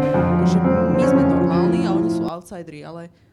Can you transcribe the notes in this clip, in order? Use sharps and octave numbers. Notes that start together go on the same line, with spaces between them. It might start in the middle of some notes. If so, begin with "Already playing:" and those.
Already playing: D3 C4
F2
F#3
F2 C4
D3 C4
C#4
F2
F3
A2
A2